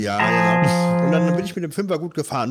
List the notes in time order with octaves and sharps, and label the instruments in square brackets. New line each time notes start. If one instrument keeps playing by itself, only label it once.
[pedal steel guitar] F3 G#4 A5 A#5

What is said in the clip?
ja, genau. Und dann bin ich mit dem Fünfer gut gefahren.